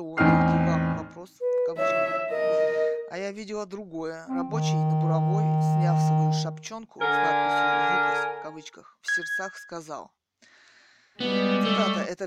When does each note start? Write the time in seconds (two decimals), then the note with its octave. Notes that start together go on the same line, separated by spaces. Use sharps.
0.17 E2 A2 C4 D#4 F6 C7
1.40 B4
1.78 C#5 E5
2.31 A#4 D#5
4.26 C4
4.48 D#3
7.01 D3 A#4 G#5
9.08 G#6
11.20 G3 G#3 B3
11.65 A3